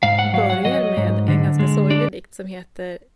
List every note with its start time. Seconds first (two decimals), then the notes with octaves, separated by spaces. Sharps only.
0.03 G#2 F5
0.19 F#5
0.34 F#3 F5
0.50 F#5
0.65 F#3 D#5
0.97 G#2
1.28 D3
1.59 G#3
1.90 D4 D5